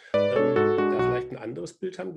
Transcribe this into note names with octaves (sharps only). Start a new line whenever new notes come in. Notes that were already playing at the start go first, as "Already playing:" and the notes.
G#2 B4 D5
G#3 D4 A4 C#5
G#2 F#4 A4
G#3 D4 F#4
B1 F#4